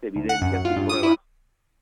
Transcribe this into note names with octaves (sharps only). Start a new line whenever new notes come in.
D2
F#5
F#2
F4
G2
D#6
E4